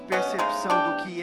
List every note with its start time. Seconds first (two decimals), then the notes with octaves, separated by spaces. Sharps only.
0.12 B3 C#4 D#5
0.39 C#3 G#3 D#4
0.70 D4 G4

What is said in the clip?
percepção do que